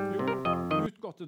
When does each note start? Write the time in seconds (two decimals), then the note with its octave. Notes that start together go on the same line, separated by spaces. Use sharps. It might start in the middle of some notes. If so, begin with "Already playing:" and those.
Already playing: G#2 G3
0.19 C3
0.28 A#4
0.45 F2 D#5
0.71 D#3 D#5